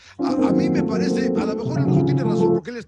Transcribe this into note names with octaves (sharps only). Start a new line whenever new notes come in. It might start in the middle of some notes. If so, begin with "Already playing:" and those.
C#4 F4
C4 D#4
A#3 C#4
D#3 F#3
F3 A3
F#3 A#3
A3 C4
A3 C4
C3
C#3
D#3 F#3
C#3 F3
F3 A3
F3 A3